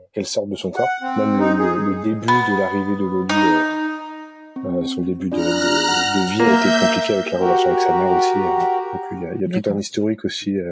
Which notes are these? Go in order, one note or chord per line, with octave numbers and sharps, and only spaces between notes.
F#5
C4
D#4
G#4
B3
D#4
C4
D4 F4 D5 A#5 F6 F#6
F#5
A#3 E5 F6 G6 A#6
F#4 G4 A#4